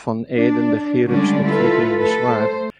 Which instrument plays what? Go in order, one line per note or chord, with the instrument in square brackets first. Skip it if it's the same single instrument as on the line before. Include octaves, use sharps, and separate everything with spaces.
[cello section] D4
D3 G3 G#3 C#4 D4 D5
E4 F4 A4 B4
A3 A4 B4
A3 C5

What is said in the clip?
van Eden de gerubs met flikkerende zwaard,